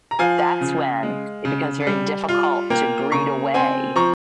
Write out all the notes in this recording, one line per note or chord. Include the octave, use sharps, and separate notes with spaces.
A#5
F3 F5 G#5
C#3
G#3
C#3
G3
F4
A#3 G5 A#5
C#3 A#5 C#6
C4 G#5 C6
F3 A#5 C#6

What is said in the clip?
that's when it becomes very difficult to breed away